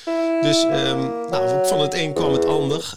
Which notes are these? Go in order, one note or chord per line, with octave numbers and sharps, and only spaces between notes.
E4
A#3
F#3
E2